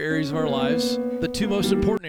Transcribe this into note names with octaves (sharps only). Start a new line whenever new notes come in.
C#4
B3
A#3
B3
A#3
G3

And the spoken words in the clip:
areas of our lives, the two most important